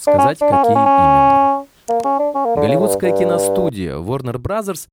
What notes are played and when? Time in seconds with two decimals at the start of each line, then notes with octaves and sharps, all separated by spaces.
0.07 D4
0.18 C#4
0.41 D4
0.52 C#4
0.64 A#3
0.75 C#4
0.86 C#4
1.89 A#3
2.04 C#4
2.19 D4
2.35 C#4
2.45 A#3
2.57 D3
2.68 C#3
2.80 A2
2.87 G2
3.04 G2